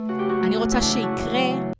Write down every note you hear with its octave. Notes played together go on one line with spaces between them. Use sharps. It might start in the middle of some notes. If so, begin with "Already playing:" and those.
Already playing: A3 B4
C#3 F#4
G4
F#2 F#4
A3
E3
C#3 E4
D4
F#2 E4
A3 F#4
E3
F#3
C#3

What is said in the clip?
אני רוצה שיקרה,